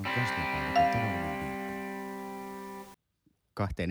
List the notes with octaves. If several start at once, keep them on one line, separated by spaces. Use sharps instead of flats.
G3 C4
F5